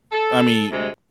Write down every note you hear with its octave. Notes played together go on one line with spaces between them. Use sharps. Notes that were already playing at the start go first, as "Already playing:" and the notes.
A4
D2 C3 G#3